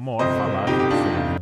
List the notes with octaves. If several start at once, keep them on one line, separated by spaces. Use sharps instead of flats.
G1 F2 C3 C5 D#5
G1 F2 C3 D#4 G4
G4
D4 F4
C3 D4 F4